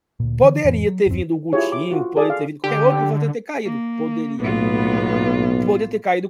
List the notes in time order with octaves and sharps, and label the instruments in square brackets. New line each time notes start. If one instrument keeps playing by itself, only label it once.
[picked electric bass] D2 A#2
D3 E3
F2 A2 E3
F#3
D#1 F#2 C4
[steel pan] E4 F4 G4 G#4 C#5
D6
F4 F#4
G#4 A4 D5
F5
[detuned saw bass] D3 [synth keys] G4
[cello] A#3
[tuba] B1 [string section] A2 B3 [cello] A#3 F4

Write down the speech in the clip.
Poderia ter vindo o Gutinho, poderia ter vindo qualquer outro e o Fortaleza ter caído. Poderia. Poderia ter caído